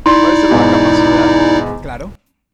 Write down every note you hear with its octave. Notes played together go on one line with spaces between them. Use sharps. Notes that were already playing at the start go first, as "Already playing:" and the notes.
D#4 E4 D5 C6
E2 G#2 B2